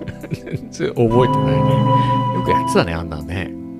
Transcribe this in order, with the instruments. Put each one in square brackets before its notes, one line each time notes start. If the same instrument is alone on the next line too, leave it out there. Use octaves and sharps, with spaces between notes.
[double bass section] B2 D3 G#3 [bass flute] C4 [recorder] B5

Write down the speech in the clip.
全然覚えてないね。よくやってたね、あんなね。